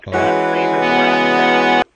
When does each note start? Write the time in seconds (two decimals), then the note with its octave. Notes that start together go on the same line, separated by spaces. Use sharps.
0.13 E3 G#3 C#4 F#4 B4
0.81 B3